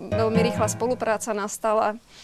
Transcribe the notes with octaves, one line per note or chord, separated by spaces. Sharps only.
A2 D#5
F3 G#3
A2